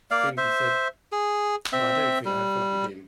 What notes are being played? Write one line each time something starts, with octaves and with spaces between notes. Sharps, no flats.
A#3 D5 F5
C5 E5
G#4
C4 E5
G3